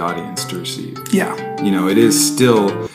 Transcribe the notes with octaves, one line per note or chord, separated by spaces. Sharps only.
B3
C3
A4
A3
G3
D4
D4
D#3
A5
F3
A2